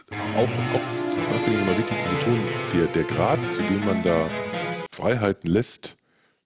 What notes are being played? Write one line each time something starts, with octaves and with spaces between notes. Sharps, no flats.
G#2
A2 D4 F4
A2
B2
C3
E4 G#4
E3 F4 A4
D4
F4
F4
G#3 G#4 B4
G#3
D3
C3
B2
C3
F4 A4
B2
B2
F3
G#3
A3
A3 G#4 B4
G#3
F3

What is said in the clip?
Auch, auch, auch da finde ich nochmal wichtig zu betonen, der, der Grad, zu dem man da Freiheiten lässt,